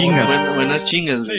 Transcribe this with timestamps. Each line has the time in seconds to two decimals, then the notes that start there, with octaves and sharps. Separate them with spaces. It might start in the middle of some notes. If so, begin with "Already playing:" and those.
0.10 G3 A#4 G5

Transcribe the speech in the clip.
chinga. buen- buenas chingas, güey.